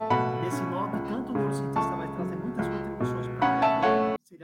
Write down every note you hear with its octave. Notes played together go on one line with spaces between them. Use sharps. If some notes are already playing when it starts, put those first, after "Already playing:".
Already playing: A3 E5 A5
B2 F#5 B5
C#4
C#2
C#3
C#2 A5 C#6
F#3
C#2
B2
C#4 F#5 B5
E5 A5
A3 C#5 F#5